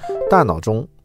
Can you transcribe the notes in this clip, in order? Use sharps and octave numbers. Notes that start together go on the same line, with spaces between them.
F5
G4
E5
C5
A4